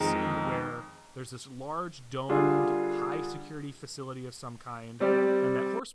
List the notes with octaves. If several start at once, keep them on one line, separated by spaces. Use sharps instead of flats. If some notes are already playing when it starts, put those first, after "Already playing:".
Already playing: F2 D#3 G#3 D#4
D3 G3 D4 F4 G#4
G3 C4 G4 D5